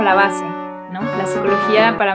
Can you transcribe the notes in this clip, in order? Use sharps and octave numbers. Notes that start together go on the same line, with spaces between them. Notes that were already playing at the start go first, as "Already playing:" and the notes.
Already playing: D4
F#3 F#4
D3 D4 C#5
F#3 F#4
F#3 F#4
G#3 G#4
G#3 G#4 D5
F#3 F#4
E3 E4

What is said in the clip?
la base, ¿no? La psicología para